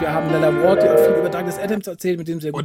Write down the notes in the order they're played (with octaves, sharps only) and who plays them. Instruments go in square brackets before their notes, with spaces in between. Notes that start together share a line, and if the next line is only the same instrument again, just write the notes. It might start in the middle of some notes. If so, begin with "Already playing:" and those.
Already playing: [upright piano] D#2
D4
F4
F4
[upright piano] D3 [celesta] C5
[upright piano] G3 [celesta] C5 D#5
[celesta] A#4 D5
[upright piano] G3 [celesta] C5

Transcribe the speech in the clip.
Wir haben Lella Ward, die auch viel über Douglas Adams erzählt, mit dem sehr gut